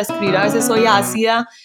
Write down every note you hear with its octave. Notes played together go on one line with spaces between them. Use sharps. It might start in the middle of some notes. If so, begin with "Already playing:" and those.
E4
D#3
C#4
B3
F#3
B2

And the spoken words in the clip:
escribir, a veces soy ácida,